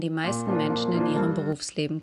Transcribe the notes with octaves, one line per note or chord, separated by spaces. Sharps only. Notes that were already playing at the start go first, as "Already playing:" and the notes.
A#2
F3 A#3 D4 F4
A#2
F3 A#3 D4 F4
G2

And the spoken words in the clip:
die meisten Menschen in ihrem Berufsleben